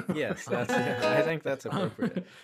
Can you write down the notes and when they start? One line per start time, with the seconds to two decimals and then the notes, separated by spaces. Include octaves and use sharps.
0.69 B3 B4 G#5
1.02 G#3 D#4